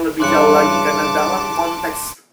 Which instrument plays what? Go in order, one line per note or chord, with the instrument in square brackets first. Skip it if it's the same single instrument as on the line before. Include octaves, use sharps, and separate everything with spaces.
[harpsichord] G2 C#3 E3 [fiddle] A5 [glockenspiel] C6 F#6 C#7 [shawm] D6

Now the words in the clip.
lebih jauh lagi karena dalam konteks